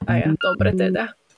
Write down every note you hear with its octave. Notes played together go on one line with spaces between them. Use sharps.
A#2
D#3
F6
G2
F#3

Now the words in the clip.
A ja, dobre teda.